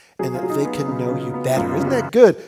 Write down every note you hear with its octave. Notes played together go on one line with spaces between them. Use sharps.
F#3 G#4
F4
F#3
D#4
B3
C#3
C#3
B3
F#2 F4
F4
C#3
F#4